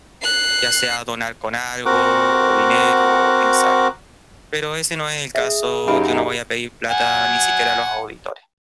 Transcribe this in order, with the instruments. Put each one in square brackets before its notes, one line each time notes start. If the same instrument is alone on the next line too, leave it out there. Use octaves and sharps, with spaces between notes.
[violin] F#6 C7
[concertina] C4 F#4 A#4 F#5 D6
[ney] G#4 [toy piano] E5
[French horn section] F#2 D#4 [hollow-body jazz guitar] G4 F5 [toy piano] E5 B5
[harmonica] F#5 G#5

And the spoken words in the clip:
ya sea donar con algo o dinero o quién sabe. Pero ese no es el caso, yo no voy a pedir plata ni siquiera a los auditores,